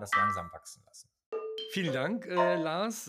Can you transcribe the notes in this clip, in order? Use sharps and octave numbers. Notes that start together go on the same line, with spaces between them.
D6 E6 G6 A#6 B6
A4
G7
C5
D#5 E5 A#5 C6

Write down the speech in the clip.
das langsam wachsen lassen. Vielen Dank, äh, Lars.